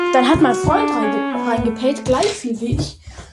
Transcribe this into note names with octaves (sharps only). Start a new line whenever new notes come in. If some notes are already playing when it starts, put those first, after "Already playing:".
Already playing: F4
F#4
D4
C#4
B3
A3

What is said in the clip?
Dann hat mein Freund reinge reingepaid, gleich viel wie ich.